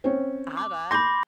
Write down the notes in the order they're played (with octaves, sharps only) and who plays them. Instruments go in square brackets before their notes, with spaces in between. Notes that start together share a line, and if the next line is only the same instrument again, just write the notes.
[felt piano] C4 C#4
[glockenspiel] D6
[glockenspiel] B5 D6 A#6 [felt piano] C6 G6